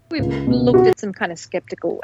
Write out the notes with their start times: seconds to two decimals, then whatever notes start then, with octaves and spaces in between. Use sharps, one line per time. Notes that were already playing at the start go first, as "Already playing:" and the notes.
0.19 C#2
0.47 B2
0.74 F#4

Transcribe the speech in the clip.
We've looked at some kind of skeptical.